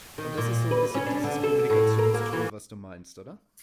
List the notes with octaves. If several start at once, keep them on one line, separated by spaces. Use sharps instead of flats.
D#3
A#2
B4
C#4
D4
D3
A4
A2
A#4
A#3
E3